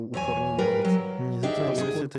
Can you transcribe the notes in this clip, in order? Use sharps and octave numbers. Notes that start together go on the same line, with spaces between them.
E2 C#5 G#5
G3 A#4 B4 F5
F#3
D4 D#4 G4 G#4 E5
G#4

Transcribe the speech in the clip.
упор не делается. Не затрагивается Поскольку,